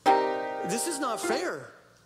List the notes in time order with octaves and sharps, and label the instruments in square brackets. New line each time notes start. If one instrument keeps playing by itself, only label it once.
[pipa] C3 G3 C4 D#4 [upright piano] G4 A#4
[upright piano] F4
G4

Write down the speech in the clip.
This is not fair.